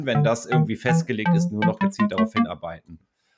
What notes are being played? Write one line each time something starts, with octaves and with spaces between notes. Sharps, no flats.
D3
D#3
E3
F3
E3
F3
F3
G3
G#3
A3
A#3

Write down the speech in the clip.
ja. wenn das irgendwie festgelegt ist, nur noch gezielt darauf hinarbeiten.